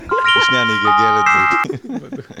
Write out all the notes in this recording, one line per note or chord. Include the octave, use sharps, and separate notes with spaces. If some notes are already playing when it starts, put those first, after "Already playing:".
C6 F6
F6 A#6 D7 F7 G7
G#5 D#6
D6 E6 G6 B6 C7 E7